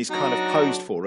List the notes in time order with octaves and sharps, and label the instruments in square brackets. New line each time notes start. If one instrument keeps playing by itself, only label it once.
[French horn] F#3 [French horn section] D4 F#4 [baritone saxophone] D#4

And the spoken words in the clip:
is kind of posed for